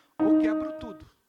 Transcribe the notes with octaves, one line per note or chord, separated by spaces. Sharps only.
D#4